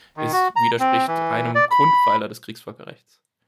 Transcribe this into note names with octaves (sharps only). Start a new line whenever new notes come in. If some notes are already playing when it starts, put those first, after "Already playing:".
D#3
F#4
A#5
C4
E3
D5
B5